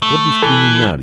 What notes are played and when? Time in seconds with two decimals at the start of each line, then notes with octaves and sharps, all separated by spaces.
0.03 A3
0.42 E3 A4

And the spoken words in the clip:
por discriminar